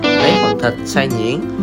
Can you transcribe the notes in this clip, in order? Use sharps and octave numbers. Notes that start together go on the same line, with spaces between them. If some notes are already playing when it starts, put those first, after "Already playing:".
B3 D4
G#4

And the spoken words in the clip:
lấy phần thịt xay nhuyễn